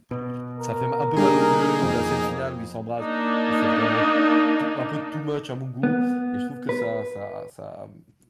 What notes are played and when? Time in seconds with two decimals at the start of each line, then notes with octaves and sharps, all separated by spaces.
0.11 B2
0.59 A#4
1.17 G3 A#3 D4 D#4 G4 G#4
1.82 F2
2.98 A#3 D4 D#4
5.83 B3
6.69 B4